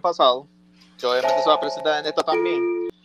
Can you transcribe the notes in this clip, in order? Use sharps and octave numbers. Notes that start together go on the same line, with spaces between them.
C5 C#5 E5 G#5 A5
F4 A4 D7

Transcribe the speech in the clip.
pasado, que obviamente se va a presentar en esta también,